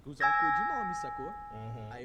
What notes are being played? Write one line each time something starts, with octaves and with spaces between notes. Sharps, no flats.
G#5 E6 G#6 A#6